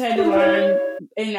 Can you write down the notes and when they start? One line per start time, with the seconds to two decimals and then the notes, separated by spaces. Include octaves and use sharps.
0.10 F5
0.17 G4
0.24 E4
0.32 D5
0.39 C#5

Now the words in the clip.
had to learn and